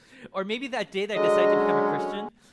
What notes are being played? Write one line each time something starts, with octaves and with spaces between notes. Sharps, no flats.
D3 F#3 G#3 D#5
C#4